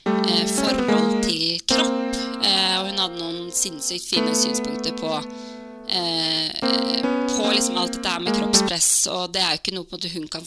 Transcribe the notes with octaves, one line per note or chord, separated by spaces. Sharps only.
G3 A3
C#4
C4
B3
G#3 A#3
A#3 C4
A3 B3
A#3 C4
B3 C#4
A#3 C4
G#3 A#3
G3 A3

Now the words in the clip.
forhold til kropp. Eh, og hun hadde noen sinnssykt fine synspunkter på eh, på liksom alt dette her med kroppspress, og det er jo ikke noe hun kan